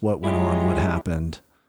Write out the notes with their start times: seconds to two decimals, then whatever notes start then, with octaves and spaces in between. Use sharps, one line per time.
0.24 F#3 G#3 E4 F4 G4 C#5 A#5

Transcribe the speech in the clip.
what went on, what happened,